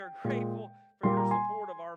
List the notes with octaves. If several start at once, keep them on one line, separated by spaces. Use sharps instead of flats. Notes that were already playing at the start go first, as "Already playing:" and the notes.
Already playing: G5
A#2 G#3
A#2 G3 A#3 C6
A#5
G#5 C6